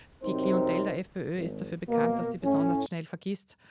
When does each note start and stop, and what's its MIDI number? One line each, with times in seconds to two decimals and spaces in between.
0.23 0.96 48
0.23 0.96 54
0.23 0.96 60
0.23 0.96 63
0.23 0.96 70
0.23 0.96 72
1.36 1.70 32
1.89 2.31 47
1.89 2.31 58
2.43 2.84 45
2.43 2.84 61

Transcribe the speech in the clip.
Die Klientel der FPÖ ist dafür bekannt, dass sie besonders schnell vergisst.